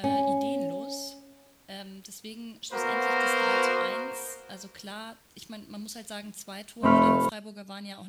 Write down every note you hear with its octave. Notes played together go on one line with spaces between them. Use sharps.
C#4
A#3 B3 F#4 A#4 C5
F1 A3 C4 B5 F6